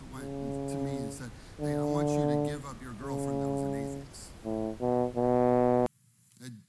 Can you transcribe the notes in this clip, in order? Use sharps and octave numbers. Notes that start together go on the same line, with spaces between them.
C#3
D3
C#3
A2
B2
B2